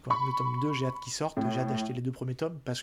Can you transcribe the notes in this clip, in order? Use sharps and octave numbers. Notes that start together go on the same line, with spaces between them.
B5 C#6
A2